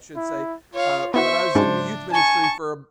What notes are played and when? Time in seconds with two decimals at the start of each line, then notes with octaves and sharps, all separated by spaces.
0.16 E4
0.74 F4 C#5 F5
1.14 B3 E4 F#4 C5 E5 C#6
1.55 G#2 C#3 G#3 D4
2.12 G#5 A5 C#6